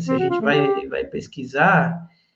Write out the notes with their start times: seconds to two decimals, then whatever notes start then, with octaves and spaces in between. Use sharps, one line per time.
0.08 C4
0.19 F#4
0.30 F4
0.41 A3
0.52 G4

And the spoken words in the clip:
Se a gente vai, vai pesquisar,